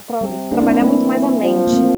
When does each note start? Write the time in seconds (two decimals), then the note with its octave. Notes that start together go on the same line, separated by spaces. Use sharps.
0.21 C3 G3
0.51 D3 A#3 D4
0.61 C4 E4
0.71 A#3 D4
0.81 E3 A3 C4
1.42 F3
1.67 A#3
1.73 A3 C4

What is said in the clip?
tra trabalhar muito mais a mente,